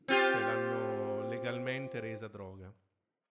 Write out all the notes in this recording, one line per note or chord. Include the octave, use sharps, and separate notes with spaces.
C4 F4 G4